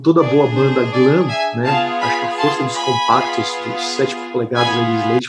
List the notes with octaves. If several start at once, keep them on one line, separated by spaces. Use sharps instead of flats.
D4 G#4 D5
C5
D5
E5 G#5
B3 F4 G#4 F5 A5
G#5 B5
A5 C6
G#5 B5
B3 F4 G#4
B3 F4 G#4 G#5 B5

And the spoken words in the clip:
toda boa banda glam, né, acho que a força dos compactos, dos 7 polegadas aí do Slade